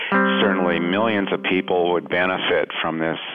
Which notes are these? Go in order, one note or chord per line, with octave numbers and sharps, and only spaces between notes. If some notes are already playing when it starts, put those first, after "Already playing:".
G3 C4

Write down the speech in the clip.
certainly millions of people would benefit from this